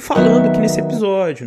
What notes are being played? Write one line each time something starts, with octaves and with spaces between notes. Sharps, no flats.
D#3 F#3 B3 E5